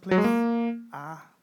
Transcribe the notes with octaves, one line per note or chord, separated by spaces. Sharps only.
F#3
G#3
A#3